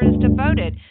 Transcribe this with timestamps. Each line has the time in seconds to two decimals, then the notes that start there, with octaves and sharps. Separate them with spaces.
0.01 D2 G2